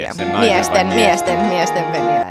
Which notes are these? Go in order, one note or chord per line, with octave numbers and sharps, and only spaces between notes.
B2 D4 F4
G#3 B3 D#4 F#4
B2 F4 G#4
F4 G#4
G#3 B3 F#4 A#4
G#4 A#4 B4
D#3 A#4 D5
A#3 D4 F4